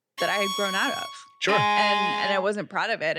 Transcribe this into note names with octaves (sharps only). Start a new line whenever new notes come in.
C#6
G#3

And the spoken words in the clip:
that I had grown out of. Sure. And and I wasn't proud of it.